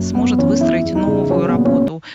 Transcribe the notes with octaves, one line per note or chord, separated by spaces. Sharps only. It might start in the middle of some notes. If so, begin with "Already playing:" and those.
Already playing: F#2 A#2 F#3
F#2 B3
E3 C#4
E2 E4
E2
D#4
C#3
F#3 C#4
B3
A#2
C#4